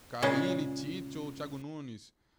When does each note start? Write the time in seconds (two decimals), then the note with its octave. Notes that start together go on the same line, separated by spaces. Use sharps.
0.22 A#2 C#3 G#3